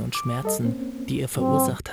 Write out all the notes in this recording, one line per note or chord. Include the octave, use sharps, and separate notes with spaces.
D6
G3 A4 D#5
A#3 C4 C#4
G#2 F#3 C4